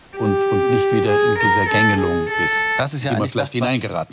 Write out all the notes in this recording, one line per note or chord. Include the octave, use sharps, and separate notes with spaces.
G4
G#4
A#4
A4
G#4
A4